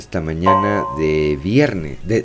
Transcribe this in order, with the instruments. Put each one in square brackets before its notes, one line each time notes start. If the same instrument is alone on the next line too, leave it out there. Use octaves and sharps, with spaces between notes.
[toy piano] C#5 F5 A5 A#5 C6